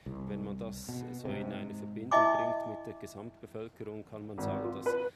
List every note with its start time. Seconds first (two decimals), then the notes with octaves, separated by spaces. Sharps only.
0.06 C2
0.89 B2
1.25 G#2 C3
2.11 E4 D#5 E5 G#5 C6 D6
4.38 G#1
4.64 F4
4.86 B4